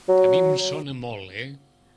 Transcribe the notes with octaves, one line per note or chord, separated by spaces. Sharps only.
F#3